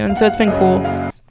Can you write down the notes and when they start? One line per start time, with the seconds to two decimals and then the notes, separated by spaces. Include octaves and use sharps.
0.09 F#1 F5
0.17 F#5
0.25 F5
0.41 F5
0.47 F#2 C#3 D#5
0.84 F#1 F5